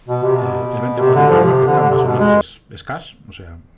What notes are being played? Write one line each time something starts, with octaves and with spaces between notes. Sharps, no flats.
B2
C3
B2
C3
D3
F3
C3
D3
D3
C3
B2
G#3